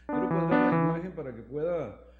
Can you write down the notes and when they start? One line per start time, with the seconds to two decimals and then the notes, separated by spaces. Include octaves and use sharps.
0.09 B3 D4
0.31 E3
0.51 B3 D4
0.72 E3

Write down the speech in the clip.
Quiero cuadrar la imagen para que pueda